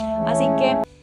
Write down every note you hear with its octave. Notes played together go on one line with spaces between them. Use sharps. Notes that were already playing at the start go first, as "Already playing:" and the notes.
Already playing: A3
E3 G#3 C#4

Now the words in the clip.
Así que